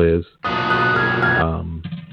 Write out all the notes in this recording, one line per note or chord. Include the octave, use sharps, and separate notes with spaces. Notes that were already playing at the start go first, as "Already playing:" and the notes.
B2 F#3 A#3 D4 F4 D#6 F#6
D#6 F#6
F6 G#6
F6 G#6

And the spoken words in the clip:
is. Um,